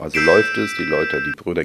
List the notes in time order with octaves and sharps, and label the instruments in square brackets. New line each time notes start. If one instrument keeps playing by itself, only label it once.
[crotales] E6 G6 B6 C7 D7 E7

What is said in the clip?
also läuft es, die Leute, die Brüder